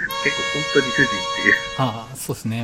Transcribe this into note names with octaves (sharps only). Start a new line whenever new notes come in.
A#4 C#5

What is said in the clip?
結構本当に理不尽っていう。ああ、そうですね。